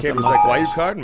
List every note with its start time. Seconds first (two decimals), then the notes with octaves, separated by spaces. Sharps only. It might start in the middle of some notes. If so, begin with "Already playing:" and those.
0.18 D#6
0.26 A#5
0.35 G#5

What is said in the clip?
kid awesome was like, "Why you mustache. carding